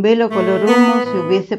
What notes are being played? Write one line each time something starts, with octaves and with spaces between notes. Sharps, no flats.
A2 E3 A3
B3
A2 E3 B3